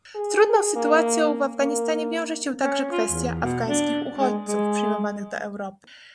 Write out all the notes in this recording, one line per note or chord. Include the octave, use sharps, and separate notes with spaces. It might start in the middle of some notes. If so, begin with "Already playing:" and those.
G#4
A#3
A#3
C#4
F4
E2
B2
D4
G#3
G#3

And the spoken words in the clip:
Z trudną sytuacją w Afganistanie wiąże się także kwestia afgańskich uchodźców przyjmowanych do Europy.